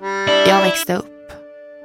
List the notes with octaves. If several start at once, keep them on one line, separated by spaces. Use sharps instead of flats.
G3
D4 E4